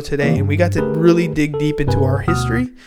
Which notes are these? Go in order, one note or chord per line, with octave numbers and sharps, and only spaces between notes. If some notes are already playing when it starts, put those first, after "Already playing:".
D#3 E3 A#3 D5
G2
A3 G4 G#4 A#4 B4
A4
A1 G2 C3 A#4 B4 G#5
D2 B2 F#5 D#6 F6